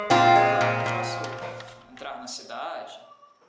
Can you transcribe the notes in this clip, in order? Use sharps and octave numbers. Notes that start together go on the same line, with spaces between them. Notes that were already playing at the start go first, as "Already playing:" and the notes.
Already playing: G#3
A#2 C4 F4
G#3
A#2
A#2